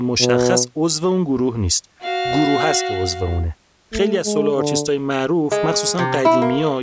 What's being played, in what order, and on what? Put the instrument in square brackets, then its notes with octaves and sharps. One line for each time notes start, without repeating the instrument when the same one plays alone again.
[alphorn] B2
[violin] F#4 F5
[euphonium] A3
G#3
D3
[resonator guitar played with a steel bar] G#3
C3
E4
A#3